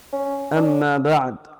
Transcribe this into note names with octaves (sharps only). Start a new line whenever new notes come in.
C#4
D4
C#4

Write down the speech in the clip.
أما بعد